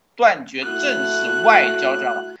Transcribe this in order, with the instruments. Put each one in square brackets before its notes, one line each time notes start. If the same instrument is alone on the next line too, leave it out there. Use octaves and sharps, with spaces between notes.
[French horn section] A3 E4 F#4 [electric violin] F#6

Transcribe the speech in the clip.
断绝正式外交，知道吗？